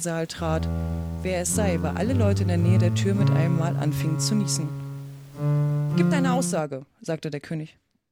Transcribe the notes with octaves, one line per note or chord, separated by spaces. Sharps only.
E2
F2
G2
A2
C#3
C#3
D3
F3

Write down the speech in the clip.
Saal trat, wer es sei, weil alle Leute in der Nähe der Tür mit einem Mal anfingen zu niesen. Gib deine Aussage, sagte der König.